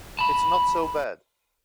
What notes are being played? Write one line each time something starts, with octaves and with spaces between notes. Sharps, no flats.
A5 B5